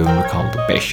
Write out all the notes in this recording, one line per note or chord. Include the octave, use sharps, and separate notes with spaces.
C4 A#4 G5
C#5 G#6
D#5